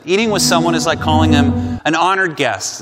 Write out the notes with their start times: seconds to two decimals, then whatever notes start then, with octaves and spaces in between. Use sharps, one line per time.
0.22 D2 D#3 B3
0.95 A1 F#2 D3 G3 A#3 B3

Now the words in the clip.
Eating with someone is like calling them an honored guest.